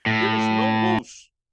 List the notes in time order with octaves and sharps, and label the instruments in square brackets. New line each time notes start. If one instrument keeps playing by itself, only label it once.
[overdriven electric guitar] A2